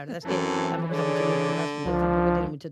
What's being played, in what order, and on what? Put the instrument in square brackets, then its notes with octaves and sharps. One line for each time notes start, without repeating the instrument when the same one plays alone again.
[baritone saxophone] F#2 [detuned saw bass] E3 [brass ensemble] C4 A4
[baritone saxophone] D3 [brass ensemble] G#4 C#5 D5
[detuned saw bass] C#2 [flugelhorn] F3 [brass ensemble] D4